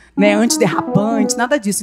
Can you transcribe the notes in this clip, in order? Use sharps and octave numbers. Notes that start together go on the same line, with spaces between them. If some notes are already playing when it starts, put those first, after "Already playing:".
C#4
D#4
D#4
E4
B3
C#4
C#4
B3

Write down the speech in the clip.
né, antiderrapante, nada disso.